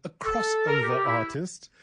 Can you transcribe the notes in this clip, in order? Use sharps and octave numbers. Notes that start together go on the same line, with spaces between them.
A4
A#4
G4
E4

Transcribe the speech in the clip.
A crossover artist.